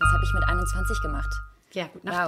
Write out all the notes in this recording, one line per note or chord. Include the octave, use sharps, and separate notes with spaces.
G1 D#6 F6